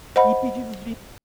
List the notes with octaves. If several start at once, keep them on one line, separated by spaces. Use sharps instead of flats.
C5 D#5 F#5 B5